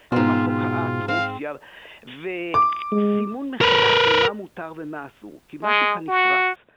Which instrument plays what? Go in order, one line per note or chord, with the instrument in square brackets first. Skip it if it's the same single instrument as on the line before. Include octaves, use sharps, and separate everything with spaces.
[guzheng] G#2 C4 [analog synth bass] B2 [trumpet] F4
[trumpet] F4
[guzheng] C4 [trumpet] F5
[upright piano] D6
[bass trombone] G#3
[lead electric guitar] A#4 B4
[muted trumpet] G#3
F#4